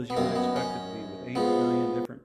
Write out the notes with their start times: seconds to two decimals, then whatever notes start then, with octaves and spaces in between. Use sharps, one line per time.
0.10 B3
0.17 F#2 D#3 A#3
0.36 B3
0.56 C#4
1.35 G#2 F3 B3